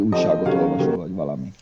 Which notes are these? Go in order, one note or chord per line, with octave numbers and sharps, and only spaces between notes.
F3 C4 D#5
D#3 F#3 C#4 F5
D#3 F#3 A#3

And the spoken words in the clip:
újságot olvasol, vagy valami.